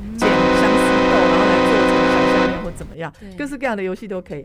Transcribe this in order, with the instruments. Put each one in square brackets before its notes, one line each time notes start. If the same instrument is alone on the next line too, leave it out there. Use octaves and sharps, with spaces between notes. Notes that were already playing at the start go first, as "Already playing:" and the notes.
[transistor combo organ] F#3 C4 D#4 B4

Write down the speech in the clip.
捡相思豆，然后来做成小项链或怎么样，各式各样的游戏都可以。